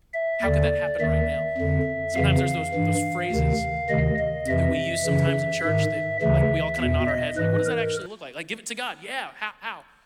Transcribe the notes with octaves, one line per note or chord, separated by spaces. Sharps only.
E5
D#2 D3 D5
D#2 D#3 E5
F2 D3
F2 C#3 E3 F5
G2 E3
D2 C3 D#3
D2 C3 D#3 D#5
D#5
F2 C3 E3 E5
F#2 C#3 E3
G#2 D#3 E5
D2 C#3 E3 E5
E2 B2 E5
D#5
G#2 E3 B4
A#4